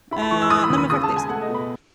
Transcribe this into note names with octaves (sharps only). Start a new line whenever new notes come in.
E4 B5
B5
E3 C#6
E6
E3 D#6
B5
D#2
B5
C#3 D#6
A5
G#3
G#5
A3 F#5
D#5
B2
B5